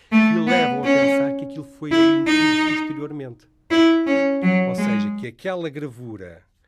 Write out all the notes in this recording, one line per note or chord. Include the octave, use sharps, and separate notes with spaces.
A3
B3
C#4
E4
D#4
E4
C#4
F#3
G#3